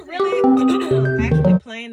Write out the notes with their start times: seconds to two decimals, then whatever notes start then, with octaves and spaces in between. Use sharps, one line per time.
0.20 G4
0.32 B4
0.44 C4
0.57 D#6
0.74 G4
0.91 C3
1.05 G6
1.19 D#2
1.31 D#3
1.45 F#3